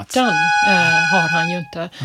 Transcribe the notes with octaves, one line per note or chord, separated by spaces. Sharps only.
G#5 F#6